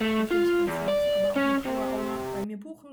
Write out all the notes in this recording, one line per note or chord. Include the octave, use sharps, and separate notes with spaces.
A3
F4
E2
D5
C#4
C3